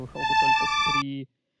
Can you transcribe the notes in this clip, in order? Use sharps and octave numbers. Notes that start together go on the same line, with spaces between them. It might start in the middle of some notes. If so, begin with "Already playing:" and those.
A5
D6